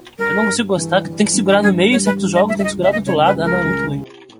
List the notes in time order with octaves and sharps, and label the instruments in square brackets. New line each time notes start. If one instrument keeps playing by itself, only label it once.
[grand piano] G2 [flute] A#4
[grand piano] G2
E3
E3
G2
[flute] G4
[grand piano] G2 [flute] G#4
[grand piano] G3 [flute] C#5
[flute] B4
[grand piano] G2
[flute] D#5
[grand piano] C#2 [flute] E5
[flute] E5
D#5
[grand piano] C#3
[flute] E5
D#5
[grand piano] C#3 [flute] C#5
[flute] B4
[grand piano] C#2
[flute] A#4
[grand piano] C#3